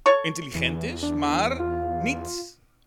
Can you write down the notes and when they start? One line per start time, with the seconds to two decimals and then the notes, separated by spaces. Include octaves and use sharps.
0.06 A4 C#5 C#6
0.55 E2 E3
1.02 D4
1.59 F4